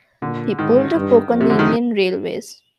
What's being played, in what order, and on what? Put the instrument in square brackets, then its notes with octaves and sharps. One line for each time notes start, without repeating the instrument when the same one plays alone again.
[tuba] A#2 [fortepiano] D3
[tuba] G#2 [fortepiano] D#3
[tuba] G2
F2
[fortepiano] C3
D3
D#3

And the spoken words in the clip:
He pulled a book on the Indian Railways.